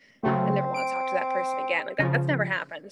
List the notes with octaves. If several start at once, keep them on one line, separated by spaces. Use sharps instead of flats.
C#3 F#3 A3 C4
D7
C#3 F3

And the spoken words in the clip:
I never want to talk to that person again. Like that's never happened.